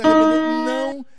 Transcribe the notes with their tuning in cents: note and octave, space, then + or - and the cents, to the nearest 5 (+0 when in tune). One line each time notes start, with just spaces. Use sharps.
D#4 +20